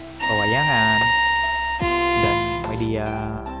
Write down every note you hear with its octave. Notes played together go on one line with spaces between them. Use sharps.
A#5
F4